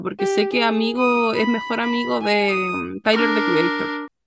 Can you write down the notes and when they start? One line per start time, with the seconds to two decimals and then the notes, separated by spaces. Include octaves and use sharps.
0.19 G4
0.53 G#4
0.98 D#6
1.35 B5
1.84 B5
2.22 G#5
2.51 D#6
3.13 D4 A#4